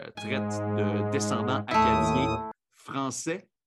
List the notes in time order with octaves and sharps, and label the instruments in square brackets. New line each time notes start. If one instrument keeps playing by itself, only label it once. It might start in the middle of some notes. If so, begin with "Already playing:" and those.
[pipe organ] G#2 G#3 [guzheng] G#5
[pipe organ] D#2 A2 D#6 [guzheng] A3 E4